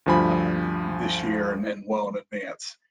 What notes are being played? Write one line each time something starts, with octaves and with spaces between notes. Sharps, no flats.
D2 G2 F3 G#5 B5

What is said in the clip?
um, this year and, and well in advance.